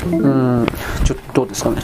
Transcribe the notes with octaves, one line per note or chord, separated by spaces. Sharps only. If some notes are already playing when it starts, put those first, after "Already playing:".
F3
E4
A3
C#4